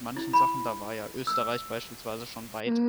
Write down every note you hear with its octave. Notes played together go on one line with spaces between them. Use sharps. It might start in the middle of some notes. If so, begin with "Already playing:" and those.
E4
B5
E6